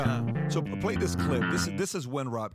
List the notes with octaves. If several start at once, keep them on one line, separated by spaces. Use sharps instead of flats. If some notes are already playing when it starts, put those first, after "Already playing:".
A#2 D3
G3
D3 F3
G2
F2
A#2
F2 A2
F2 A2
F2
G2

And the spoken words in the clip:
yeah. So play this clip. This this is when Rob.